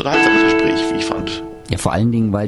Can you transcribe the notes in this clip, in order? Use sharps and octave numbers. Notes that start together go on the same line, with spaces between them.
E4 A4 F#5